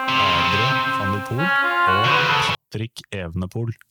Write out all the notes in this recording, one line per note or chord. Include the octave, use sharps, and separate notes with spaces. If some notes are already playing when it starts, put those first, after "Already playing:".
Already playing: C4
C3
C#3
C3
C#4
F4
F#4
D3 C5
C#3 B4
A4